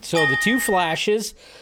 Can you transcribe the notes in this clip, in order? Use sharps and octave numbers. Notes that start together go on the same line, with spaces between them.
G#5 D#6 A#6 G7